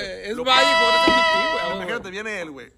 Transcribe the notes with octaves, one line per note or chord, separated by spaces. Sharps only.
E5 B5